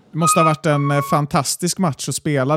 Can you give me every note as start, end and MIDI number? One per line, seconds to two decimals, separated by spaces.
0.22 0.53 87
0.71 1.18 85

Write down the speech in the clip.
Det måste ha varit en eh, fantastisk match att spela.